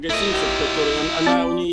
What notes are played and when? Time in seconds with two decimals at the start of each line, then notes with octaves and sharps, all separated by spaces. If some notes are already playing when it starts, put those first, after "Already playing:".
0.10 A#2 F3 A3 E4 D#5
0.33 D#2 F4 G4
1.26 C4 G4 D5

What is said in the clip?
гостиница, в которой она, она у нее